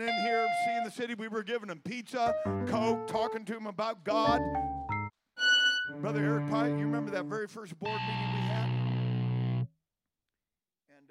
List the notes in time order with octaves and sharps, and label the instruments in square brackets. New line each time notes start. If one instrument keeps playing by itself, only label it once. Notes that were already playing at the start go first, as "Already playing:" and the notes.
[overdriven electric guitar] F5
[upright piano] D#5
G2
B3
A#2
A4
A4
[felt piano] D4 B4 E5
[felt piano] D2 C#3 [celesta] D5 A5 A6
[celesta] G5
[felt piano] G#2 [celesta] A#5 E6 C7
[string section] F#6
D3
[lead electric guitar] B1 A5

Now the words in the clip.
in here, seeing the city. We were giving them pizza, Coke, talking to them about God. Brother Eric Pyatt, you remember that very first board meeting we had? And